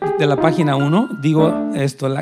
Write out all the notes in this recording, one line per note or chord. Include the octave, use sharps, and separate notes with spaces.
G4 G#4
D#4 F4
B5
F6
A3 D4 E5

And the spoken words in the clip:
de la página 1 digo esto,